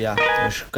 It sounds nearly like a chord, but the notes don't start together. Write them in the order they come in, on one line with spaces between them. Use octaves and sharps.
A#4 D#5 A#5 B4 G#5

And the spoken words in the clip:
Yeah. Os